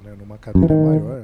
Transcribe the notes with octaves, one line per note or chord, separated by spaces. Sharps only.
F#2
E3
D#3